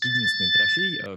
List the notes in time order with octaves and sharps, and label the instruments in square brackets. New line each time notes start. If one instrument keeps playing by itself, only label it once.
[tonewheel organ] A6